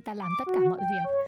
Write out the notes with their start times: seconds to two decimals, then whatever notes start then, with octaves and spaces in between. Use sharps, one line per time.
0.22 D6
0.46 F#4
0.78 G5
1.04 C#5